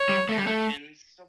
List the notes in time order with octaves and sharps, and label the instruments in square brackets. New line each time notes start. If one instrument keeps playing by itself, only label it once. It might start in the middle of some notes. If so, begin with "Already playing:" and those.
Already playing: [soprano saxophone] C#5
[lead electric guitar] G3
A3
G3
A3